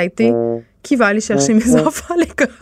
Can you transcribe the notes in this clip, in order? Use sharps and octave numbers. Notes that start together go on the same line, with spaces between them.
A#2
C#3
D#3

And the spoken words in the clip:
a été qui va aller chercher mes enfants à l'école